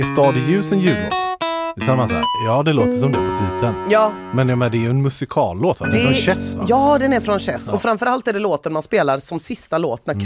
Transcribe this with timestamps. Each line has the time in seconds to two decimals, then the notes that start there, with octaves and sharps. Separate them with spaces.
0.03 C#3
0.24 D#3
0.87 G#3
1.11 F#4
1.42 E4
1.81 A2
2.10 A#3
2.23 B5
2.79 B3
3.13 F#2
5.83 F#1 F#6 D#7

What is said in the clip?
Är stad i ljus en jullåt? Så hade man så här, ja det låter som det på titeln. Ja, Men, ja, men det är ju en musikallåt va? Den är från Chess va? Ja, den är från Chess. Ja. Och framförallt är det låten man spelar som sista låt när Mm.